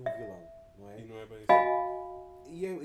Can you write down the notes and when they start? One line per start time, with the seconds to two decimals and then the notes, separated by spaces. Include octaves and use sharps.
0.06 E5
1.49 F#4 D#5 F5 G#5 B5